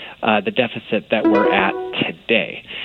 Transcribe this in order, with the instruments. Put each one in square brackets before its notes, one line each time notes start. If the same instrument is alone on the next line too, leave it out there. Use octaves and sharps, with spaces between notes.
[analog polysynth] E4
B4
F#4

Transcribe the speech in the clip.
uh, the deficit that we're at today.